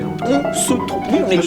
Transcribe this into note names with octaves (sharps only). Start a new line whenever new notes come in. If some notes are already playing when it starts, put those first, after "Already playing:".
Already playing: G2 D#3 F#3 F#5
F5
F5
E5
F5
F#2 D3 G3 B5
B5
G5
F#5
E5